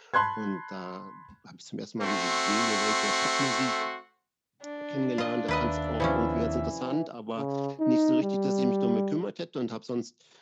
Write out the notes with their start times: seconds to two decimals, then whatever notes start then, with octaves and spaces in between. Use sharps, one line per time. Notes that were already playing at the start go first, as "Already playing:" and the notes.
0.14 A5 B5 C6 F#6 G#6
2.01 A3 C4 F#4 C6
4.63 D4
5.18 F4 D#5
5.48 D#2 A#3 B4 D#5 E5
6.00 C3 E3 F3 C#4
7.38 C#3
7.80 D#4
8.23 G3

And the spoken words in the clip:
Und da habe ich zum ersten Mal diese wilde Welt der Popmusik kennengelernt. Da fand es auch irgendwie ganz interessant, aber nicht so richtig, dass ich mich darum gekümmert hätte und habe sonst